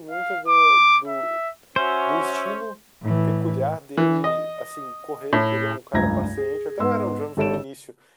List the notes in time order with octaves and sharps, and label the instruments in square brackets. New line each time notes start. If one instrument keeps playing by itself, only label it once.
[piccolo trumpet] F5
D6
E5
[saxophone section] C#4 [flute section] F#4 E5 E6 [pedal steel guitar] C5
[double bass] A2 E3
[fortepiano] E3
D#5
A2
[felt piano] F1 C#2 G2 A#5 G#6 A#6
G#4
G#2 B3 C6 E6
G#1 G4 A4 C#5 D7 E7